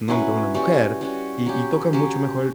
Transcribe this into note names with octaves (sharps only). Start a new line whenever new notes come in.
F#3 C#4 E4 B4
G3 C#4 F#4
G3 C#4 F#4
F#3 C#4 G4
F#3 C#4 G4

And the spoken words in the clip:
un hombre o una mujer y, y tocan mucho mejor el